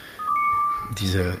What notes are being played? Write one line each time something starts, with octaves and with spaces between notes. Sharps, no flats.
D#6
D6
C#7
D6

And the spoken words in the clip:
Diese,